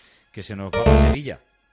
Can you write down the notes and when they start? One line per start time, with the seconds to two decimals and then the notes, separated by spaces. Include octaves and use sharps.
0.73 A#4 D5
0.86 C#2 A3